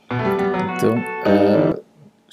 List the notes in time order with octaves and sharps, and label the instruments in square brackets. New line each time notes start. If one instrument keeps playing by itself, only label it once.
[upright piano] B2 [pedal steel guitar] B3
[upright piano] A3
G3
[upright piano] G3 [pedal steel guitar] B3
[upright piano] F#3
[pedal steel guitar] F#4
A4
[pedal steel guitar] G3 [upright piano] D#4
[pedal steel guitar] E3